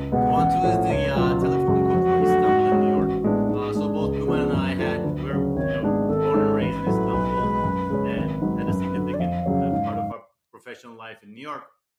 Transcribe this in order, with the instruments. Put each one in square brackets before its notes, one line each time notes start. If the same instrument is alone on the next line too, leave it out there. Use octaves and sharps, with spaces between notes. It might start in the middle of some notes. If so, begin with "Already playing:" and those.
Already playing: [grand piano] C#2
[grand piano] B2 G#3 B3 [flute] F#5
[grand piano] A1
A2 F3 A3 C#4
[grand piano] C#2 [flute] C#5
[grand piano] B2 F#3 C#4 [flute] F4
[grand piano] F#1 [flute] F#4
[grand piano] F#2 C#3 G#3
F2
D3 F#3 A3
G#2
G#3 C#4
A1
A2 G#3 B3 D4
[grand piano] G#2 [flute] G#4
[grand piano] G#3 D4
C#2
C#3 F3 B3 D4
[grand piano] F#2 [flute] B4
[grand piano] D3 F3 A3 D4
D2
C#3 F#3 C#4
[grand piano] G#1 [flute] C#5
[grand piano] G#2 G#3 B3 D4 [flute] G#4
[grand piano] G#1 [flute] A4
[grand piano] G#2 G#3 C#4
[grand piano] A1 [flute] B4
[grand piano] A2 F#3 A3
B1
B2 G#3
F#2
C#3 G#3 C#4
[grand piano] G#1 [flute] B4
[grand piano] G#2 F#3
F#2
D3 F#3
[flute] D5
[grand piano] F2 [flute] F5
[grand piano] C#3 F#3 C#4
G#2